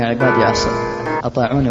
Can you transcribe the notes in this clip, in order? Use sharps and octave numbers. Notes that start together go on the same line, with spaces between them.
A#2 F3 G#3 B4
D#3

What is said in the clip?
عبادي أطاعوني